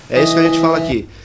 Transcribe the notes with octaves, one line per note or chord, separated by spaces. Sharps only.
E3 D#5
E3
E3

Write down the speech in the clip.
É isso que a gente fala aqui.